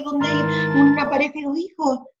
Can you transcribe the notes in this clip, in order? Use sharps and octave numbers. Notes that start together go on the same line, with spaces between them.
G#2 D#3 E3 E4 A5 A#5 C6 F6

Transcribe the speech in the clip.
donde hay una pareja y dos hijos,